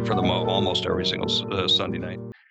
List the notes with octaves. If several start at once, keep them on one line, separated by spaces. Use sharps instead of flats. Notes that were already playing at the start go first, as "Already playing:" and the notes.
Already playing: A#2 G3
F#5
A#2 G3 D#5
A#4
A4
F#2 F#3 A4
F#2 D#3 G3 A#4
A#2 G3 A4
A#4
A4
G2 F#3 A#4
A#2 G3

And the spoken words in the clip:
for the mo- almost every single uh, sunday night.